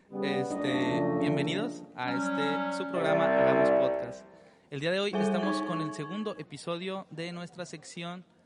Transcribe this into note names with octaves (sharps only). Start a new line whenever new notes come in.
C#3 G3 B3
F#2 A#2 A3 D4 D#5
C#3 F3
F#3 G3 C#4
C2 D5 E5
G3 G#4 A4 E5 G#5 G7
D#4 C#6 G#6